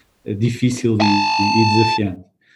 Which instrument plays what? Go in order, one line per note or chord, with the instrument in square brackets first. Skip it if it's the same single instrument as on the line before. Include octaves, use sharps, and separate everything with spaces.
[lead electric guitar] G#5 A5